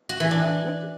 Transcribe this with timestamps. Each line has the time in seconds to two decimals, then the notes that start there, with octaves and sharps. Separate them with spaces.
0.09 F#4
0.20 E3
0.31 D4